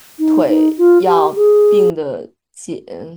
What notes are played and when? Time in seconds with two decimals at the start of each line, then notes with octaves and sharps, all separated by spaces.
0.19 D#4
0.48 D#4
0.78 F4
1.07 G4
1.36 G#4